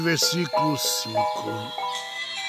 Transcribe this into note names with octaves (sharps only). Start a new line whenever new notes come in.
B4
D#5 G#5 B5
B4
D#5 G#5 B5
B4
G5 B5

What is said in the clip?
versículo 5